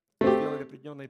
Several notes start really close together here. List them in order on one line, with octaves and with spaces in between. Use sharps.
A3 C4 G4